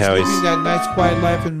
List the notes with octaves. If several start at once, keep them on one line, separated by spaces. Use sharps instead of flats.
C#4 F4 B5 C6 D#6 A6
A3 F#4 D5 D#5
C2 G#2 B2 F3 E4 G4 C#5 D6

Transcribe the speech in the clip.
how living he's- that nice, quiet life in